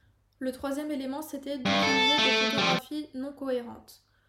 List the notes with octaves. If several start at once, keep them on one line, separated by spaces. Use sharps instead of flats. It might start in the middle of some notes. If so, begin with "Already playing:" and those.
G2
A4
A3
F3 G3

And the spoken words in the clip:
Le troisième élément, c'était d'utiliser des photographies non cohérentes.